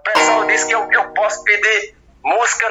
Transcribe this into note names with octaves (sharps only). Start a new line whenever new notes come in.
B2 D#3 A#4 C6